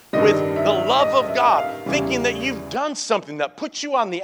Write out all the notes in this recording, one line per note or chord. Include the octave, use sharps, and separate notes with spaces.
G2 D#3 G3 D#5
E5
D#5
D#5
E5
F5
E2 C#3 E3 G3